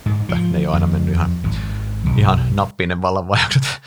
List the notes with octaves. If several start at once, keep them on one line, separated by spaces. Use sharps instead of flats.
G#2
F3
F2
G#1
B1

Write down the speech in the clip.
että ne ei ole aina mennyt ihan, ihan nappiin ne vallanvajaukset